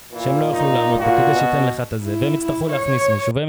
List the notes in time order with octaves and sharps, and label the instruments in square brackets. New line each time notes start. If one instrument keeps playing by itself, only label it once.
[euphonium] A#2 [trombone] E3
[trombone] D#4
[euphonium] A#2 [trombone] F#4
[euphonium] B2
[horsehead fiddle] E4
C#5